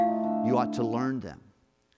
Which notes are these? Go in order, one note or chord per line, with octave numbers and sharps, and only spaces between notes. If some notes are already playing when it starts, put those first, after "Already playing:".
Already playing: A2 A3 F4 F5
D#4
D3
D3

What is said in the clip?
you ought to learn them.